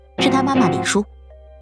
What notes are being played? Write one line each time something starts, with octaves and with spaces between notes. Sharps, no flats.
G#2 F3 C4 F#4
G#2 F3 C4 F#4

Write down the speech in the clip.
是他妈妈李叔，